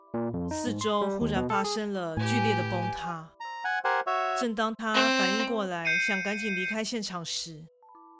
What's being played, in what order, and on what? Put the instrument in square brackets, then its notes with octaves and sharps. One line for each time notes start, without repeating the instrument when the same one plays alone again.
[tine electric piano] A#2
F2
D#4
G#2
C6
G3
D#2
B2
A4
G#4
[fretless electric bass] A2 [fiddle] G4 B4 [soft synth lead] G#5
[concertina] A#5
F#5 G#5
G4 A#4 C5 F#5 G#5
F#4 C#5 E5
[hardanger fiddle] C4
[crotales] G6 C7 C#7 D#7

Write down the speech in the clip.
四周忽然发生了剧烈的崩塌。正当他反应过来，想赶紧离开现场时，